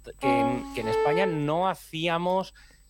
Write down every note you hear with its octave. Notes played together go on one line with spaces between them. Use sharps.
C#4
A4